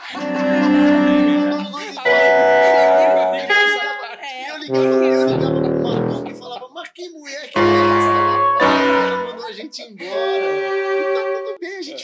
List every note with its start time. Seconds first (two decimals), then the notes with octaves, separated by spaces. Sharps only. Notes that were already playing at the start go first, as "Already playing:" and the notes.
0.14 F#3 G3 C4 D4
2.06 F#2 B4
3.50 G#4
4.69 C3
5.29 D#1
5.86 E1
7.56 G#2 F4 C#5
8.60 F#2 D#4 B4 A6
10.12 G4 C#5